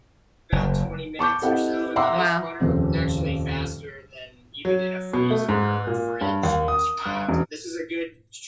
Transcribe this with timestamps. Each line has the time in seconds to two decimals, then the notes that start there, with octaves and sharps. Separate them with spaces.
0.52 F#1
1.19 A5 C#6 D6 G6
1.42 C4 E4 G4 A4 D#5 F#5
1.96 E5 F#5 A#5 C6 D6 E6
2.60 D#1 F2 C#3
4.65 F#3
5.13 B2
5.31 A3
5.49 G#2
5.87 A#2
6.21 G2
6.43 D#2
6.68 D#6
7.05 G1
7.28 E1